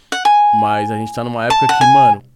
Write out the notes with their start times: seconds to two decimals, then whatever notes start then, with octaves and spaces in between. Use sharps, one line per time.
0.12 F#5
0.25 G#5
1.50 A5
1.69 F#5
1.81 G#5